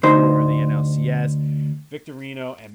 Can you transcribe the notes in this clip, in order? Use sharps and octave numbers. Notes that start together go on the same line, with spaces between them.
D2 D#4 C5